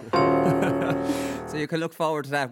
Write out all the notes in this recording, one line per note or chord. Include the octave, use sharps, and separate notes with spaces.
D#1 C#4 F4 F#4 C5 C#5